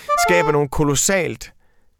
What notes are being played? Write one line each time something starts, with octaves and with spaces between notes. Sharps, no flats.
D5
F5
A4